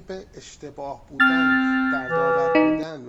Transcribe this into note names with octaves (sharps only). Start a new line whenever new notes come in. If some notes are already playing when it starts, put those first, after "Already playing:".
C4 F6 A6
E3
D#4